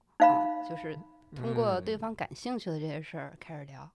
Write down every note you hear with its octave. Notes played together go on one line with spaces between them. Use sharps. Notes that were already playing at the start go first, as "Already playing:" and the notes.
D#4 F5 B5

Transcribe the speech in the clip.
嗯，就是通过对嗯方感兴趣的这些事儿开始聊。